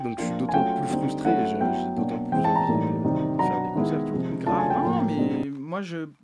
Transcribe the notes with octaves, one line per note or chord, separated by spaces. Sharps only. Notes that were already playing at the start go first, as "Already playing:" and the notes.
Already playing: G5
F3 A#3 D4 F4
G#5
F#3 A3 C#4 F4 G5
D3 G3 C4 D#4
F#3 A3 C#4 E4 F#5
F#3 B3 E4 G5
B2 F#3 A#3 D4
E3 G#3 C4 E4 G5
A5
A#5
A2 E3 G3 A#3 D#4
C3 D#3 G3 C4 D#4
B2 F#3 B3 D4 A#5
D#3 G#3 B3 E4
C3 F3 G#3
C#3 F#3 A3 D4 F4 A5
G#5
G5
A2 F3 A#3
B2 G3 C4 D#4